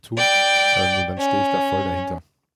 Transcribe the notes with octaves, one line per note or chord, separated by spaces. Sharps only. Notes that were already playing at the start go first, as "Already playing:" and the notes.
D5 G5
C#4